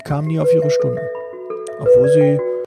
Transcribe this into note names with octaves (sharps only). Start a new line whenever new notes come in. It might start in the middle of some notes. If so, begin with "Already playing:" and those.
Already playing: E5
G4
G4
B4
E5
A4
E5
B5
F#4
A4
E5
B4
D5
G5
F#4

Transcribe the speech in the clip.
kam nie auf ihre Stunden. Obwohl sie